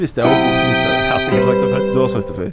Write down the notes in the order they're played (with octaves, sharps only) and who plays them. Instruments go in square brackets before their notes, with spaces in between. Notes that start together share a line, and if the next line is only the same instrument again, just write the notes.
[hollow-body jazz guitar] B1 E4 F#5 [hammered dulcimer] C3 [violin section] G5 D#6 B6
[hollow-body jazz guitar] G3 [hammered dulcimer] B4 [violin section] C5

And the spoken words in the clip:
visste jeg, og hvorfor visste jeg det? Jeg har sikkert sagt det før. Du har sagt det før.